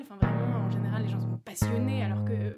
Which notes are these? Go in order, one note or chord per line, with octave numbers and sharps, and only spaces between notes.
A#2 D#3 F#3
G#2